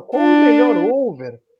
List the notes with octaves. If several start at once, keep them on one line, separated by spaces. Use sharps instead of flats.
D4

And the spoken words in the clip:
Qual o melhor over